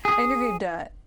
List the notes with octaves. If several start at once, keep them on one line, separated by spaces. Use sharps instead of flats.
G#4